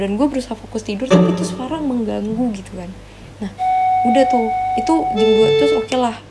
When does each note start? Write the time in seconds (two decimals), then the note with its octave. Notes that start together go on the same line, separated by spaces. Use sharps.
1.11 F#3 D4 D#4 G#4 A4 C5
3.59 F#5
5.17 A4